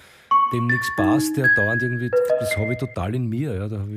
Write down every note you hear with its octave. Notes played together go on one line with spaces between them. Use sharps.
C#6
A6
D#4
G#6
B4
D#5
C7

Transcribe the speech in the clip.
dem nichts passt, der dauernd irgendwie, das habe ich total in mir, ja, da habe